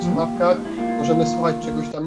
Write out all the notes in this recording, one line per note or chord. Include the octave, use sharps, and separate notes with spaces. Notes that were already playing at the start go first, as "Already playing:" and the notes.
Already playing: A#2 G4
G#3
D#4
E4
A#3 F4
D#3
A#3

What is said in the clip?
-hmm. słuchawkach możemy słuchać czegoś tam,